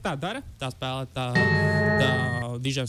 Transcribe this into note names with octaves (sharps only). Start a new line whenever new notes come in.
G2 D3 D#3 F#3 G#3 G#4 A4 A#6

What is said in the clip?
tā dara. Tā spēlē, tā, tā dižiem